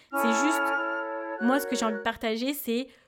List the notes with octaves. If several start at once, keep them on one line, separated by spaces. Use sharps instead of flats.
C#4 E4 A4 C#5 F6
E4 A4 C#5
F#4 A#4 C#5 F#6
F#6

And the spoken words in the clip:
C'est juste, moi ce que j'ai envie de partager, c'est